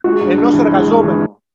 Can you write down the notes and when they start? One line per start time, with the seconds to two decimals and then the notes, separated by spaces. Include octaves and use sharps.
0.04 G#3 F#4
0.21 G2
0.38 G2
0.54 E3
0.71 G#3
0.87 G#3
1.03 E3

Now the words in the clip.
ενός εργαζόμενου